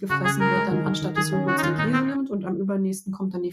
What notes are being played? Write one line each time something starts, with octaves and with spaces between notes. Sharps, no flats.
C#3 F#4
C#3 G#4
G#3 A#4
G#3
D#3
D#3
D#3
D#3 G#4
C#4
D#3 F#4
D#4
D#3 F4
A#2 D#4
C4